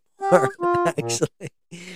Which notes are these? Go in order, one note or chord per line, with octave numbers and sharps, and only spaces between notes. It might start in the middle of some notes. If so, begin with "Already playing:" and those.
G4
F4
A#2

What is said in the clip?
anymore, actually.